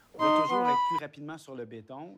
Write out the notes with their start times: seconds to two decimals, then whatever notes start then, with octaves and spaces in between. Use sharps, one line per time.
0.20 D#4 C6
0.50 B3
0.65 B5